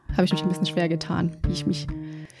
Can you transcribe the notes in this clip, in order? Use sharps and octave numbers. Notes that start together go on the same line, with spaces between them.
D3
D#3
D3
D#3